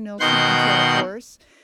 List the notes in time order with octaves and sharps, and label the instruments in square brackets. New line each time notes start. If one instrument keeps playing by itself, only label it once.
[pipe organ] B2 D#3 F#5 C6 G6